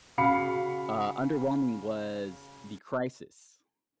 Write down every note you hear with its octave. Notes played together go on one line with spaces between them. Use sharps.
C#3 F#4 F5 B5 C#7